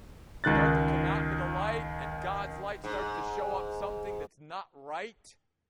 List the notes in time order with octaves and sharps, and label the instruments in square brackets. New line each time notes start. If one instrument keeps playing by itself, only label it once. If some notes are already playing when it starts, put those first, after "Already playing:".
[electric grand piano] C#2 D#3 F#6 A6
[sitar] G#2